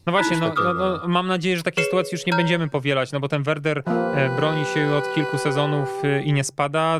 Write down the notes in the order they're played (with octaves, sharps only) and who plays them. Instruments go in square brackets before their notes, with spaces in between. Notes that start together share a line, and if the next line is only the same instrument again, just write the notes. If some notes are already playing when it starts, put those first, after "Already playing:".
[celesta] D#4 E4 A#5 B5 F#6 B6
B4 D6 D#6 F6
[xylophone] G#4 B4 C#5 C7 C#7 E7
C#5 A#5 F6 G6
[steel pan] F3 A#3 [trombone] G4 [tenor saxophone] B4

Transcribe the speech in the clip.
No właśnie, no, takiego, no, no, mam nadzieję, że takiej sytuacji już nie będziemy powielać, no bo ten Werder e, broni się od kilku sezonów e, i nie spada.